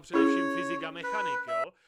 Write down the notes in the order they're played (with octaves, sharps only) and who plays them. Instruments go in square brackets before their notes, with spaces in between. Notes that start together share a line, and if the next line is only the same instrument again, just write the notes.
[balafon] C#4 E4 G#4 [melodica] C#5
[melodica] B4
E5